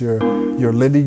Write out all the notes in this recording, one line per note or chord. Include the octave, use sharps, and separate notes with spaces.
G#3 B3 D4 E4 A#4